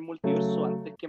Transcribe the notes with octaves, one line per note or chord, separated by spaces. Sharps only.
C#3 F#3 A3 F#4